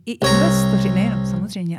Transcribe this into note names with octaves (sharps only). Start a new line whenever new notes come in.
C2 C#5 A#5